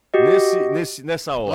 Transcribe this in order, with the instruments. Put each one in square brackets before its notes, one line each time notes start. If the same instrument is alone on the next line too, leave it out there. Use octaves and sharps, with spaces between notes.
[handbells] F#4 G4 D#5